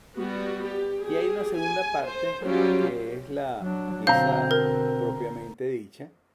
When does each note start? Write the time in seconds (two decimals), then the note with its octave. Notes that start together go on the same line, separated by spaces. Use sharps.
0.16 G3 B3 F#4
0.65 G4
1.04 G4 G#4
1.58 G#5
2.05 C5
2.42 F#3 G3 C#4 F4 G4
3.61 F#3 D4
4.07 B2 D3 C4 F5 A#5 G6
4.51 A#4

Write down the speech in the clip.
Y hay una segunda parte que es la misa propiamente dicha,